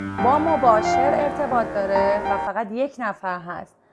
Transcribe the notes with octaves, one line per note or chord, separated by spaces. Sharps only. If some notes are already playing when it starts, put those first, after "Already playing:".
Already playing: G2
C2 G5
G5
F3
G5
F5
G5
D#2
D#2
C2 A#5
G5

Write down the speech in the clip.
با مباشر ارتباط داره و فقط یک نفر هست.